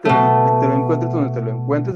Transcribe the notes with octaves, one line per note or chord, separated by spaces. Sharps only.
B2 A3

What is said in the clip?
te lo, te lo encuentres donde te lo encuentres,